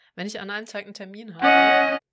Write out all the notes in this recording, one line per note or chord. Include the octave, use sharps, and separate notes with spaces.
C#4 D#5 F#5